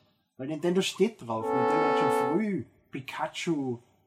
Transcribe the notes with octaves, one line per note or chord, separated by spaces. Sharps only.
B3 C#4 A4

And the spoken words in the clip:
Weil Nintendo steht drauf. Nintendo hat schon früh Pikachu,